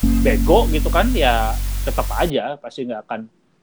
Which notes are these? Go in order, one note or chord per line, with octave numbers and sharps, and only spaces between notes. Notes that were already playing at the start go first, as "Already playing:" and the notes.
F#1 A#3 C#4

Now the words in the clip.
bego gitu kan, ya tetap aja pasti nggak akan